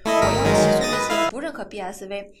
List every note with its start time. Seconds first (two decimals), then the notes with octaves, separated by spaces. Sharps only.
0.05 A3 E4 D#5
0.22 G1 A#4 B6
0.44 D#3 F#3 G#3
0.81 D#6 A6 A#6
0.93 B4
1.10 E4 F5